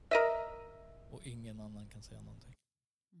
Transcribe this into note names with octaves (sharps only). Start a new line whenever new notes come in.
A#4 D#5 E5